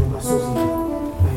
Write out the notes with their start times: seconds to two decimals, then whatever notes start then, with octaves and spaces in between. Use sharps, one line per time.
0.24 B3
0.56 E4
0.88 D4